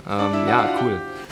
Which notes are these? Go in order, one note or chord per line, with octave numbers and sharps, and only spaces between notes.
D4 D5
E4 E5
F#4 F#5
F4 F5
F#4 F#5
G4 G5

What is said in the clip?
Ähm, ja, cool.